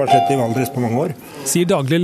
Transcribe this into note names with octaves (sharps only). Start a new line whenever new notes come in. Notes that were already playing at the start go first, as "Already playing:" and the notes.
F5 G5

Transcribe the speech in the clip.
har skjedd i Valdres på mange år. Sier daglig